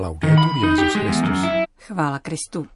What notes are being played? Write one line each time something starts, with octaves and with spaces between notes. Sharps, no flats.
D#3
B5
D#4
G4
G#3
E2
F#2
E4